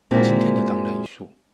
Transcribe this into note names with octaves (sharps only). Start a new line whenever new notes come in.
A#2 G#3 A#3 C4 E4 F#4